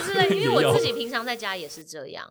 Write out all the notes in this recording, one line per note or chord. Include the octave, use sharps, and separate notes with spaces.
A#4
G4
A#4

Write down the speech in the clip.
对对对， 因为我自己平常在家也是这样。